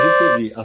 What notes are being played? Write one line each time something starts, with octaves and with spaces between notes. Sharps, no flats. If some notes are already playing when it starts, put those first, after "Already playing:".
Already playing: C5 D5